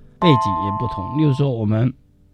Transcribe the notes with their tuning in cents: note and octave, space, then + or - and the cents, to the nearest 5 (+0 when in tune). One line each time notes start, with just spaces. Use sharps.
E5 +0 A5 +0 C6 +5